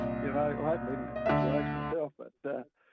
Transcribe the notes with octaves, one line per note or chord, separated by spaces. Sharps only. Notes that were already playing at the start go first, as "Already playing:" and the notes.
Already playing: C2 A#2 D#5
D#5
D2 D3 E5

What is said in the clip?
You know, I haven't been in that situation myself, but uh,